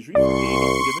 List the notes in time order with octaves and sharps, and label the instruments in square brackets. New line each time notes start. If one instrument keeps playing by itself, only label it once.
[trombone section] C2 [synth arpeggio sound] D5 [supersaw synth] C6 C#6 C#7